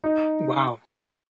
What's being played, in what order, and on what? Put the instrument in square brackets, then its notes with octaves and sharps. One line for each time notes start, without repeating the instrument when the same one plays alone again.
[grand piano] D#4